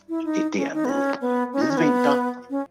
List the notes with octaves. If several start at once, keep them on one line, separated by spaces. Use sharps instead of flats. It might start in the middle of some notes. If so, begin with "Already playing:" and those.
E4
D#4
C#4
D#4
B3
C#4
B3
C#4
D#4
C#4
B3
C#4